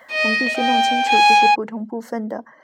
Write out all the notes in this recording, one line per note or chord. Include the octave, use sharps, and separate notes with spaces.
D#5
G5
G#5